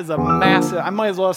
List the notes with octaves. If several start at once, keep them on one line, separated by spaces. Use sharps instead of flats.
E2 C6
D6
E6
D3 F3 A#3 E6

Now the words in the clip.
is a massive, I might as well have